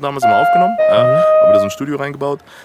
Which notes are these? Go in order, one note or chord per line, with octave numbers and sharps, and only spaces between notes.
F5
D#5